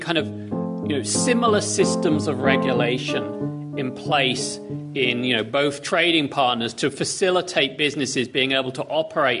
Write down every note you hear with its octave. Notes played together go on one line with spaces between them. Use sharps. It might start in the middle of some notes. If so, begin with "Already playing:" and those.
G#2
F3 A3 C4
G#2
F3 A3 C4
G#2
F3 A3 C4
G#2
F3 A3 C4
D3
G#3 D4
D3
G#3 D4
D3
G#3 D4
D3
G#3 D4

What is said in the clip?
kind of you know, similar systems of regulation in place in you know, both trading partners to facilitate businesses being able to operate